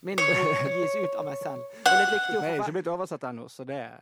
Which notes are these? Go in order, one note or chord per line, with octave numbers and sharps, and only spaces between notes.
C#5
F#5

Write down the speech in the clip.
Min bok gis ut av meg selv. Det er litt viktig å Men jeg er ikke blitt oversatt ennå, så det